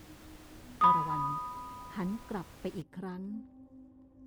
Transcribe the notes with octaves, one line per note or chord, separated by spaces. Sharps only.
B5 D#6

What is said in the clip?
อรวรันหันกลับไปอีกครั้ง